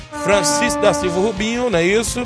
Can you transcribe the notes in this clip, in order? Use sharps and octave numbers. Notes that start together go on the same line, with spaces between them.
D4